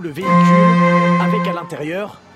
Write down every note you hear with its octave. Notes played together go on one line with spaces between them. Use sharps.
F3 C5